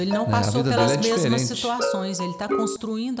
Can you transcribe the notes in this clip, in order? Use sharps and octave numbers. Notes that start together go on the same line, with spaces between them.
D#5 A#5
E4 B4 C#5 A5 B5
C#6
A4 B4 C#5 A#5
B5
C#4 G4 A4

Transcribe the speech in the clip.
ele não né? passou pelas é mesmas diferente. situações, ele está construindo